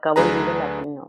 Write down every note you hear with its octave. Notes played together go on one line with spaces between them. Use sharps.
D2 F#3 D4 G#4 B4 A#5